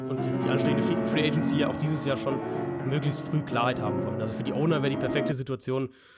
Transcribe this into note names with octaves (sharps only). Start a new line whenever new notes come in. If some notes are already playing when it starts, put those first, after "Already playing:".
Already playing: C3
C2 F4
F#3
A#2
A3
A3
F1 F#3
F#3
F1
A3
F#1 A#3
F#1 C#4
D#2
D#3
A2
A#1 A4
F#4
F#1 F4
F#1
D#3
F#2
C3 D#4
C4
C2 F3
F#3
F1 F#3
F1
C#2
C3
A2 D#4
F4
D#4
A#3